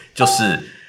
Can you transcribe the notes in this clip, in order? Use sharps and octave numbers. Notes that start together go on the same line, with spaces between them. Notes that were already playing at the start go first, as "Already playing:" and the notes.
G5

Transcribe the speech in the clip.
就是